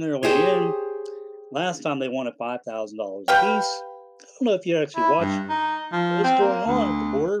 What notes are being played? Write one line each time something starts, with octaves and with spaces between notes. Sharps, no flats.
G4 G#4 C5 C#5
G4 B4 F5 G5
E4
G2
D#4
F3
C4
A#3
D2